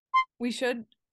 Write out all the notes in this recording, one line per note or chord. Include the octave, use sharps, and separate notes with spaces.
C6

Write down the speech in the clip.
We should